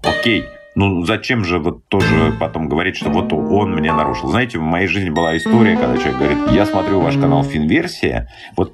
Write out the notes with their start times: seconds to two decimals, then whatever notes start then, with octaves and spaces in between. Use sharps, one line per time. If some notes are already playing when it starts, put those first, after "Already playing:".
0.04 D5 D#5
2.00 A1 A4 C5
3.02 B2 A3 D#5
3.35 D#3
3.89 F2 A5 C#6
5.16 A#6
5.46 A3
5.76 B3
5.96 G4
6.21 D4
6.47 D#4
6.67 D#4
7.00 C#3